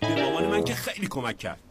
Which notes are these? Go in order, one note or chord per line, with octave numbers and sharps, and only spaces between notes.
A2 D#4 E4 G#5
E4 G4 G#4 A#4 D5
E2
B2